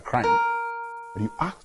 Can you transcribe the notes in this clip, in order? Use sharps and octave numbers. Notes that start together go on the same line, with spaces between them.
A#4